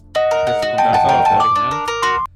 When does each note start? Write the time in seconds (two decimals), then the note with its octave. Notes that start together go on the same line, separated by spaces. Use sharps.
0.15 F#4 D#5
0.31 A#4
0.47 F#5
0.62 F#4
0.78 G5 A5
0.93 F#5 A5
1.09 A#4 G5
1.25 A5
1.40 D5 D6
1.56 D4
1.71 A#4
1.88 A#4
2.02 F#4 C6